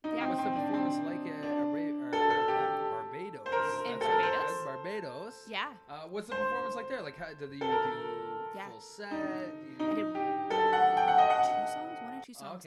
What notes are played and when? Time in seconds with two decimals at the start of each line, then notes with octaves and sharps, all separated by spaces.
0.04 D#4
0.21 C4
0.38 C4
0.56 D4
0.74 C4
1.43 D4
2.13 A4
2.30 A4
2.48 G4
3.46 C5
3.52 A#4
4.01 A4
4.11 A#4
4.23 C5
6.31 C5
7.61 A4
7.71 A#4
9.11 D#4
9.79 D#4
10.15 G4
10.50 A4
10.73 F#5
10.97 G5
11.08 F#5
11.18 D#5
11.30 F#5